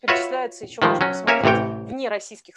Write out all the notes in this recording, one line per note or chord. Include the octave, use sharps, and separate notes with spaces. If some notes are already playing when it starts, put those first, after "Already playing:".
F4 F#4 B4 C#5 E5
D#3 F3 G3 G#3
F#3 C#4
A#3 C#4 A#4 C#5 E5 G#5
A1 C3 E3 C#5 G5